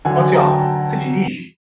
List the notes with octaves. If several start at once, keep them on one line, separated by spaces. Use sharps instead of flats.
D3 F#3 F#5 G#5
A#5
G5 A5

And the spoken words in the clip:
Fala assim, ó, você dirige?